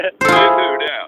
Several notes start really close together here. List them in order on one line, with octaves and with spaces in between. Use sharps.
C5 A4 F4 G#4 E4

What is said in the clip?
Det är tur det.